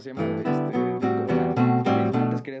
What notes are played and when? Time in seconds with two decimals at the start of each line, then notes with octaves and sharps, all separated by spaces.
0.17 G2 E3 A3
0.45 D3 G3 B3 E4
0.73 B2 F#3 B3
1.02 A2 G3 C4 F#4
1.29 E2 C3 G3 B3 F#4
1.57 B2 A3 C4 F#4
1.85 A2 G3 C4 F#4
2.13 B2 A3 D4